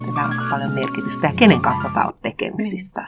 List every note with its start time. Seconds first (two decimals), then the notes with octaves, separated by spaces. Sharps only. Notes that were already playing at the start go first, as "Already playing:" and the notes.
Already playing: B2 A3 D4 C#6
0.16 D6
0.24 F6
0.31 G#6
0.40 F#6
0.49 B2 G#3 C#4 F6
0.84 C#6
1.18 F#2 C#3 F3 G#3
1.53 D6
1.64 A5
1.70 B5
1.80 F6
1.86 D6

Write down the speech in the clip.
Sillä on aika paljon merkitystä ja kenen kanssa sä oot tekemisissä.